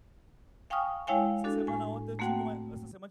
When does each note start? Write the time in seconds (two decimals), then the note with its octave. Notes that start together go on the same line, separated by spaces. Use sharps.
0.70 F5 G5 G#5 C#6 D#6 F6
1.07 G#3 E4 C#5 F5 G5 G#5
1.44 D4 F#4 A4
1.67 A2 G#5
2.19 A3 A#3 C4 F#4 F#5 G5